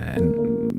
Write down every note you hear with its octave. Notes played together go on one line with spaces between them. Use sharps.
A#3
A#3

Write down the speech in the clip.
en